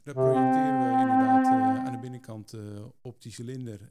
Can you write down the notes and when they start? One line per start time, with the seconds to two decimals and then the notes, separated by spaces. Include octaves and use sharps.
0.14 C3
0.35 C4